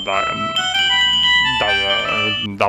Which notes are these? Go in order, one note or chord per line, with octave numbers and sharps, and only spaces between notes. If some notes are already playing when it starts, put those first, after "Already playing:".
Already playing: G7
E5
E5
F#5 G7
G5 G7
F#7
B5
F#7
F#7
B5 G7
A5
G5
D5 G7
F#7
E5
D5 E7
F#7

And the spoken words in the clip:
da, da, da,